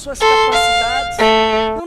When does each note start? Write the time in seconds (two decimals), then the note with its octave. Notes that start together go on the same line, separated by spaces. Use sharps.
0.21 A4 C6
0.52 F5
1.19 A3